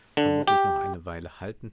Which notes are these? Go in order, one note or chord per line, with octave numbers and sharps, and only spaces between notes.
D3
G4